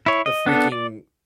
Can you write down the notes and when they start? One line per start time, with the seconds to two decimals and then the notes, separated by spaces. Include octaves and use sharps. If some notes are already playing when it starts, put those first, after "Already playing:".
0.06 E4 C#5
0.26 D#5
0.46 B3 D4 A4
0.72 D5